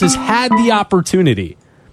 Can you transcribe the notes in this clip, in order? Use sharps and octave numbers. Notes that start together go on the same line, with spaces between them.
C4 E6 D7
A3 B5 B6